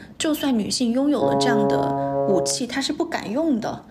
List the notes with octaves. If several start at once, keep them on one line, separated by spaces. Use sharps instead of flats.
C#3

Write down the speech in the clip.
就算女性拥有了这样的武器，她是不敢用的。